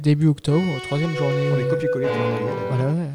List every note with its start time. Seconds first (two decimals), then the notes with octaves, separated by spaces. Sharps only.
0.48 F#4
1.12 B4
2.03 A#2 D3 G#3
2.45 G3